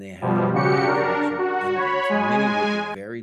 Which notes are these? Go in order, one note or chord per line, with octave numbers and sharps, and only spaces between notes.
B2 F3 G3
C#3 F#4 G4 C#7
D4 A#4
F#4
C#5 B5
G#3 G#5